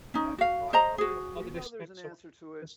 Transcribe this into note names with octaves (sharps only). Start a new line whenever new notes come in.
C#4 D#4
F#4 F5
C5 D#5 A#5
F#4 G#4